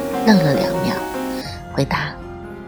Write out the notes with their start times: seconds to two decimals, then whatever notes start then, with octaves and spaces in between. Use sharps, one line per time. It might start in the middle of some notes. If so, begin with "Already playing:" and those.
Already playing: A#3 C4 C#4 F4 F#4 C#5
0.13 C4 F#5
0.34 C4 C#5
0.54 F4 C#5
0.74 F#4 A#5
0.94 F#4 A#5
1.14 C4 C5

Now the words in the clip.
愣了两秒，回答